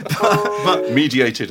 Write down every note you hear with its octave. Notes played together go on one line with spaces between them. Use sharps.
G#4 D#5 G#5 C6
D#4 F#4 A4 C#5